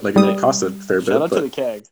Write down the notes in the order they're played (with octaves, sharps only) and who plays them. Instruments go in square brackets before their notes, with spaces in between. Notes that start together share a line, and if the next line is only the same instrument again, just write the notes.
[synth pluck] G3 D#6